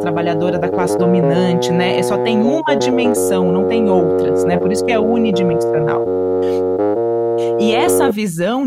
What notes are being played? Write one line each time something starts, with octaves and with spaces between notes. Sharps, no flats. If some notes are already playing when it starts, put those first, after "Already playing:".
Already playing: G#2
F2
F#2
G#2
F#2
G#2
A#2
C#3
B2
C#3
C#3
B2
A#2
G#2
F#2
F2
F#2
A#2
F#2
G#2
A#2
F#2